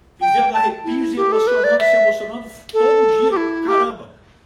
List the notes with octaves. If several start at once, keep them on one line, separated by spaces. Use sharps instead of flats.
G5
A5
E4
G4
A4
B4
D5
E5
A4
G4
E4
G4